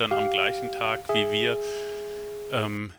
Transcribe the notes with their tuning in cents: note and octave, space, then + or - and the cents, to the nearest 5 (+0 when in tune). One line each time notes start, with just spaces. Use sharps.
G4 -20 F5 +0
G#4 +0 E5 +0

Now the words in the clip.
dann am gleichen Tag wie wir ähm,